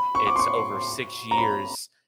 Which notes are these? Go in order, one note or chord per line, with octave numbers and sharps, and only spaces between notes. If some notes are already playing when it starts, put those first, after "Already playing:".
Already playing: B5
C#6
D6
C6
C#6
A#5
B5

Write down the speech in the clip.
it's over 6 years